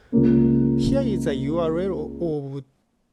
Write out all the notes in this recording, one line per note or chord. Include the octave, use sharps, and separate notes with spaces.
C#2 C#3 A#3 C#4